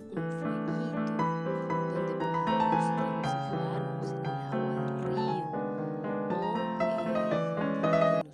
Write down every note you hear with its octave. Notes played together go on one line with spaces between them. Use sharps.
E3
A3 D4
E3
A3 D4
E3 B5
G3 C4
E3 B5
G3 C4
E3 A#5
B5
A3 C4 A#5
A5
E3 G#5
A3 C4
C#3 G5
E3 G3
C#3
E3 G3
C#3 G5
F#3 A3 C4
C#3
F#3 A3 C4
A5
D#3 G#5
G#3 B3 D4
D#3
G#3 B3 D4
F3 A5
A#5
A3 C4 A#5
F3 E5
E5
A3 C4
D#5
E3 D5
G#3 C#4
E3 D#5
E5
D#5